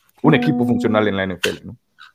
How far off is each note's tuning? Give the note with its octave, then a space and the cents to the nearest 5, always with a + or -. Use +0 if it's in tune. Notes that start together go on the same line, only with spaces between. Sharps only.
B3 -25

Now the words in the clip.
un equipo funcional en la NFL, ¿no?